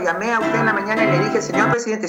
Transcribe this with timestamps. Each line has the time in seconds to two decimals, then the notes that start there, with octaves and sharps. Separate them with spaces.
0.41 D3 G3 C4 E4
0.97 D3 G3 C4 E4
1.53 D3 G3 C4 E4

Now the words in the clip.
llamé a usted en la mañana y le dije, señor presidente,